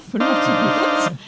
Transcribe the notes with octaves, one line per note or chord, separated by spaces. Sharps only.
D4 D#4 C5 F5